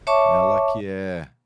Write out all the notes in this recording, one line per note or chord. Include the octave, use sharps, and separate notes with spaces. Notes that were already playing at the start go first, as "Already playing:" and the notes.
C#5 E5 A5 C#6 D6